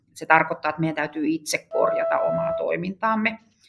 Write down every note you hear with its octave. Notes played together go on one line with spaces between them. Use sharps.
E5